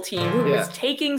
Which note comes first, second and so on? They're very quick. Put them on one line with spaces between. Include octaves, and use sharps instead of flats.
F3 D3 E3